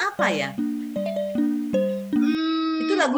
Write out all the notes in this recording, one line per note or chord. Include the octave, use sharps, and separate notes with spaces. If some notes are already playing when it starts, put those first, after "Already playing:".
G3 D5
A#3 D4
G3 D5
E5
D5
A#3 D4
G3 C5
A#3 D4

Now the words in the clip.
apa ya? Lagu